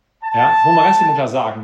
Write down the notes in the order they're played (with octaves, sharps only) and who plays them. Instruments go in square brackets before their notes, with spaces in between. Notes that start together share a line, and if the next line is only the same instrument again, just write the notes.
[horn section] A5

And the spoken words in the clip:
Ja, das muss man ganz klar sagen.